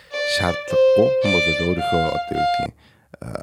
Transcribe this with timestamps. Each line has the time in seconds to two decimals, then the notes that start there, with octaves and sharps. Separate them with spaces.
0.12 D5
0.67 C5
1.22 D5
1.78 F5
2.34 F5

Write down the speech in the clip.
шаардлагагүй хүн бол өөрийнхөө одоо юу гэдгийг